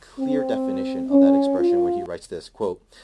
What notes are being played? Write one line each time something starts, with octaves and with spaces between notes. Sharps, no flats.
C4
C#4
F4